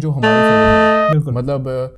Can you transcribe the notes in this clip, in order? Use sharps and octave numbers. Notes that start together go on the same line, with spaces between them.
A3 D#5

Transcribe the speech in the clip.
जो हमारी फेवर में हो। बिल्कुल। मतलब